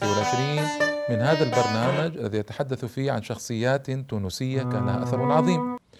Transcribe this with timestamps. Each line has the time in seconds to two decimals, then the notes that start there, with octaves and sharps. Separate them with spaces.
0.02 G3
0.21 B3
0.57 D4
0.80 D5
1.27 D#4
1.52 B3
1.82 F2
4.54 B2
5.16 B3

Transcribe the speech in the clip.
والعشرين من هذا البرنامج الذي يتحدث فيه عن شخصيات تونسية كان لها أثر عظيم.